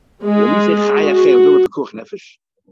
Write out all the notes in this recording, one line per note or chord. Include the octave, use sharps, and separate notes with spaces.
G#3
F#4